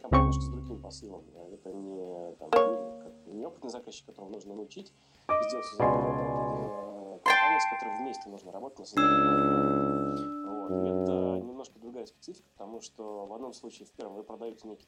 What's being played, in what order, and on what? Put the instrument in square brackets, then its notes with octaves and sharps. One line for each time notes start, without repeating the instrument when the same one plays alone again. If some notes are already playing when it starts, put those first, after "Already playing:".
[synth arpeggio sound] C#2 C#3 C4 C#6
[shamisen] A#3 C#5
[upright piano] D#5 D6
[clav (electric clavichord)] C#2 B2 [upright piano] D5 G#5 C6
[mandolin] G5 A5 C6
[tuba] C#2 [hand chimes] D4 E6
[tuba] F#2